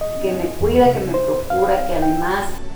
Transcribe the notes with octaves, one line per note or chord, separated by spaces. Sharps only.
D#5
E2
C3
C5
F5
G5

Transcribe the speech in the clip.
que me cuida, que me procura, que además